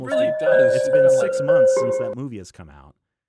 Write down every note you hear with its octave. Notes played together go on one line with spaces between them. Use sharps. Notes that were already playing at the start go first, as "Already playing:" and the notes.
D#5
C5
D5
C5
B4
C5
G4